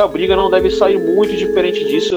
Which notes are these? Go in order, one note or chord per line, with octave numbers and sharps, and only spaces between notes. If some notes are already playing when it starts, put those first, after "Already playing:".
A3 G#4
A4
G#4
A4
C4 G#4
A4
G#4
E4 A4
G#4
A4
G#4
G#3 A4
G#4
A4
G#4
F#4 A4
G#4
A4
A#3 G#4
A4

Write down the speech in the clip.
a briga não deve sair muito diferente disso